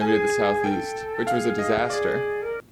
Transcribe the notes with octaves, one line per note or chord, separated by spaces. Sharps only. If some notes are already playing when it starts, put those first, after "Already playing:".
G#4 A4 G#5
A#4 G5
A4
G#4 A4 F5
D#5
G#4 D5
A#4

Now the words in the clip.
then we did the Southeast, which was a disaster.